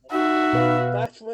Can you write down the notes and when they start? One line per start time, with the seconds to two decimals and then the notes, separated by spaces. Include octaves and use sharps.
0.12 D#4 F#4 E5
0.53 B2 B4 F5